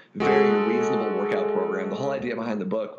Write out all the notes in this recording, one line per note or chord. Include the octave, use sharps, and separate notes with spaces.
G#3 F#4 A4